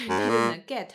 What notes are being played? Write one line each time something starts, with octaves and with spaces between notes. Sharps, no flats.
F#2
G#2
A#2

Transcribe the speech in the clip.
他就能 get，